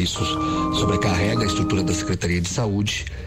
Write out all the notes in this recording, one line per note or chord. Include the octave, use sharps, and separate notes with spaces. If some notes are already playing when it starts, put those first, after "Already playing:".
D#3 D6
D6
F2
C6
G#3 D6
F2
G#2 D#6